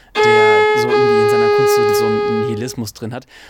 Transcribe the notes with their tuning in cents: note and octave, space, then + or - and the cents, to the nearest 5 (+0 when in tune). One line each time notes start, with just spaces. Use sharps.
G#4 +45
G#4 -10